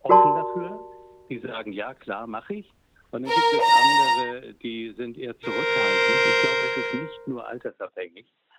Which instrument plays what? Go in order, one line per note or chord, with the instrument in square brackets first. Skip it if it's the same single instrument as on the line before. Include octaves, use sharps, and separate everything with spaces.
[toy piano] F#4 G4 A#4 D5 A5 C6
[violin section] A#4
A#5
[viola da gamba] A#4 C5